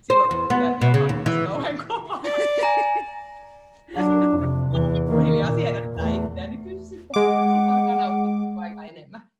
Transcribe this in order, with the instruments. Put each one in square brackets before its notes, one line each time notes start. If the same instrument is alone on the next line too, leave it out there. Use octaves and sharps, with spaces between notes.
[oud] C5
E2
B3
B2
C#3
D#2
E3
[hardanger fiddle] D5
[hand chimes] G#5 A#5
[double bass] F#3 D4
F2 C3
E2 E3
D#3 A#3
A#2
E2 A3
[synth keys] G#3 D6 [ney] F#5